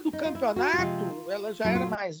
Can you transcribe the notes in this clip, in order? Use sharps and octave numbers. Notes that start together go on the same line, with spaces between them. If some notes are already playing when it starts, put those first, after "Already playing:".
D#4
F4
E4
F#4
F#4
C3 F3 G#3 F4
A#2 F#3 A3 E4
F4